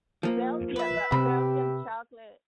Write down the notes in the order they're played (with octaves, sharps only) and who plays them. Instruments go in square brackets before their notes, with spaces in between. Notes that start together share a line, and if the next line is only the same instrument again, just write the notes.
[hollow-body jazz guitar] F3 A#3
[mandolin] B4 E5
[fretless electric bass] C3 [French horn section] G4 [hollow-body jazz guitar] B5